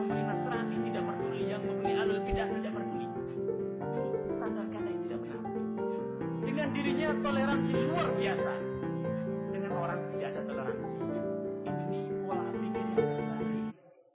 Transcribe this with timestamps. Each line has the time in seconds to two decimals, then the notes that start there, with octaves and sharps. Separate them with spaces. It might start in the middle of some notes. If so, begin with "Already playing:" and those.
Already playing: A3 G4
0.10 D3
0.32 F3
0.54 A3
0.75 A#2
0.97 F3
1.19 C3
1.40 G3
1.63 G3
1.84 A#2 G4
2.06 G3
2.28 G3
2.50 A3
2.72 A#2
2.94 F3
3.15 C3 F4
3.37 G3
3.48 A4
3.59 G3
3.81 D3 A#4
3.97 C5
4.03 G3
4.13 A4
4.25 G3 E4
4.46 A3 E4
4.68 A2
4.79 F4
4.90 F3
5.11 A#2
5.33 A3
5.45 G4
5.55 A3
5.77 G3 A#4
5.99 C3
6.21 E3
6.43 A3
6.64 A2
6.86 F3
7.08 A3
7.29 A2
7.52 E3
7.74 C3 C5
7.96 G3
8.07 C5
8.18 G3
8.39 G3 C5
8.60 C3
8.83 E3
9.04 A2 C5
9.27 G3
9.48 G3
9.70 D3 C5
9.91 G3 D5
10.13 G3 D5
10.35 A3 C5
10.52 C5
10.57 C3
10.68 A4
10.78 E3
10.84 G4
11.01 A2 E4
11.09 D4
11.16 E4
11.23 G3
11.45 G3
11.67 D3
11.87 G3
12.10 G3
12.31 A#2 G4
12.54 A3
12.75 A3
12.96 D3 A4
13.18 A3
13.40 A3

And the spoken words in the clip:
memberi Nasrani tidak peduli, yang memberi alul bidah tidak peduli. Ini standar ganda yang tidak benar. Dengan dirinya toleransi luar biasa. dengan orang tidak ada toleransi. Ini pola pikir yang terbalik.